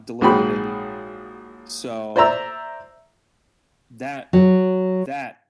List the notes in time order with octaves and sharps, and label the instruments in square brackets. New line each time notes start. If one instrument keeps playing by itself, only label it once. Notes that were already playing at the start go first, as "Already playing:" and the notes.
[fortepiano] A#1 G#2 F#3 G#4 G5 B5
C5 D5 E5 A#5 E6
[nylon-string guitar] F#3